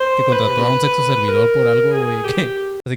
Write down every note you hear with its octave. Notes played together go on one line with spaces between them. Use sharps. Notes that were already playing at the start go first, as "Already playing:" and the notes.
Already playing: C5
B4
A#4
G#4
G4